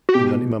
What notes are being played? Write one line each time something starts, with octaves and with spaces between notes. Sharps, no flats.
F#4
B2 G4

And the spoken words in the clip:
Und wann immer